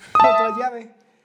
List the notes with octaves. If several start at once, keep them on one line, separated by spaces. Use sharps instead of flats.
E5 A5 D#6